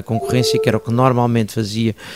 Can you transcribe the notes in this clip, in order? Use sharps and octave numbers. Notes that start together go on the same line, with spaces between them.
F5
G4
A4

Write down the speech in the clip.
concorrência, que era o que normalmente fazia